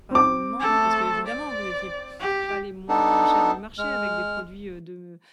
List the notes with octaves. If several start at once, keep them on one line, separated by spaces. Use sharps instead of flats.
C4 D6
A3 A4
D5
G4
B3 D4 D#4 A4
G#3 F6